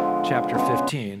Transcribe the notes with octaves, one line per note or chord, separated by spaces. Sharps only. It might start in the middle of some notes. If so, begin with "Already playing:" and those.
Already playing: D3 F3 G#3 B3
C#3 G#3 B3